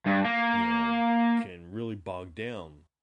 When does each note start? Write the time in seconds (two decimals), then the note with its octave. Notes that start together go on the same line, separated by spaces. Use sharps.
0.07 G2
0.25 A#3